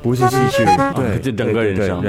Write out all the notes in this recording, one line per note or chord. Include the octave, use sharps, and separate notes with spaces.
F#4
G4
C#5
G#5
C#4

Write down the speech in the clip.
不是戏剧，对，就整个人生。